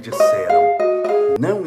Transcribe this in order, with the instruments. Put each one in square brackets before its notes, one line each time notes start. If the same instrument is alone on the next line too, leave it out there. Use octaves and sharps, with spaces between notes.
[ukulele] C#5
D#5
[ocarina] G#4 [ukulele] F5
[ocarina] F#4 [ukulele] D#5
[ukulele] D#5
[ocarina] G#4 [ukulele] F5